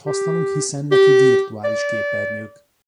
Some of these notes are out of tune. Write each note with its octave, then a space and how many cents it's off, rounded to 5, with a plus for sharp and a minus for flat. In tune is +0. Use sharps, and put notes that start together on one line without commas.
G4 +5
G4 -15
D5 -25